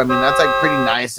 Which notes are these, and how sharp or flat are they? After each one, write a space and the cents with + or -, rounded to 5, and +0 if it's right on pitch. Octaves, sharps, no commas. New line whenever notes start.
G4 +0 C5 +40 E6 -45